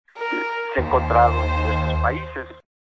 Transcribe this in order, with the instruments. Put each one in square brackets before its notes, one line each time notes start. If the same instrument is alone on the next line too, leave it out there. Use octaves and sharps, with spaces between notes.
[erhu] A#4
[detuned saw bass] D#2 [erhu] C5